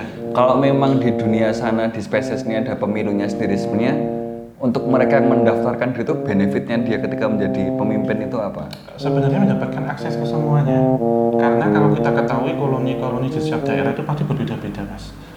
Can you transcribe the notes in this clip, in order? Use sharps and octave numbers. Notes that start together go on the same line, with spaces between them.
A#2
C3
C3
A#2
A#2
C#3
C3
C#3
C3
A#2
C3
A#2
A#2
G#2
A#2
C3
A#2
D#3
C#3